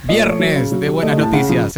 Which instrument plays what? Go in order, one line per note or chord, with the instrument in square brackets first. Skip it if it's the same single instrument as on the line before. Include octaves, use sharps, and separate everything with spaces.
[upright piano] A#2 D#5
C#5
A3
C#5
F#3
C#3
F#3
C3
A3 D#5
D#5
A2
A5
C#3 F#5
F3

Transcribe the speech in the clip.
Viernes de buenas noticias.